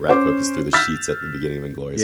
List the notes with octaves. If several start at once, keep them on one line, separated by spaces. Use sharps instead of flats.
C#4 C5 D6
E6 F6 G6 A6 B6